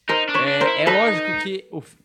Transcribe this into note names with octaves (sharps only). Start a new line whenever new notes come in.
D#4 A#4 C5
D4
B4 C#5
D4
A#4 C5
E4
D#4 A4 B4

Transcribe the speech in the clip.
É, é lógico que o